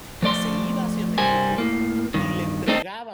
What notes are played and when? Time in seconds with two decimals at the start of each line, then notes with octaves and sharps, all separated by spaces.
0.22 F3 A3 D5 C6
1.18 C2 G2 G3 A#4 C5 G#5
1.58 A2 A#3
2.14 G2 D#3
2.68 A3 C4 D4 D#4 A4